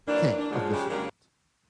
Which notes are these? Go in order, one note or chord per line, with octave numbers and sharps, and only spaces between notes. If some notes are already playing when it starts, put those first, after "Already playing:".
E3 F#3 A#3 D4
D4
A#2 F3 F#3 G#3
C#3 G#3 G4
C#3 F#3 G#3 A#3 D4 A#4